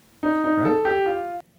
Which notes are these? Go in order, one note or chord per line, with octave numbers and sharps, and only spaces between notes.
D#4
D#4
A4
G4
F4